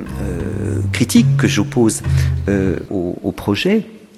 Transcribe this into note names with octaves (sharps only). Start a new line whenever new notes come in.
C2 D#4
G2
C#3
E2 C3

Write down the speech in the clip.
critiques que j'oppose au, projet.